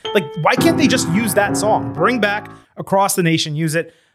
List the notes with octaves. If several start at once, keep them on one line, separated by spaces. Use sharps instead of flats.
A4 G7
F#2 A2 C3 E3
D#1 A1 C#3
A1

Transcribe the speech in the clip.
Like, why can't they just use that song? Bring back across the nation, use it.